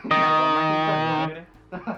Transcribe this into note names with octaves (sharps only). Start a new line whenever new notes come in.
D#3 D#5